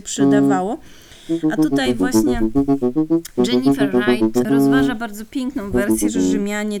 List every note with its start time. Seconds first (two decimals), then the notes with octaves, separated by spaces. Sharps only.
0.19 C#3
1.30 E3
1.43 D#3
1.58 D#3
1.71 C#3
1.86 B2
1.99 F#2
2.13 A2
2.27 B2
2.40 A2
2.55 C#3
2.68 C#3
2.82 B2
2.96 D#3
3.10 E3
3.38 B2
3.52 B2
3.66 C#3
3.80 C#3
3.93 B2
4.07 B2
4.20 A2
4.35 B2
4.49 C#3
5.74 B2
5.88 A2
6.01 G#2
6.15 F#2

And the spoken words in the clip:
przydawało, a tutaj właśnie Jennifer Wright rozważa bardzo piękną wersję, że Rzymianie